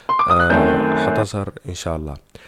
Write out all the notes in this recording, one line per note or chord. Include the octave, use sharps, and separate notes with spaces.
C6
D6
D#6
F#6
F#2 D#3 A3 C4 G6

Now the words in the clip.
آه حتظهر إن شاء الله.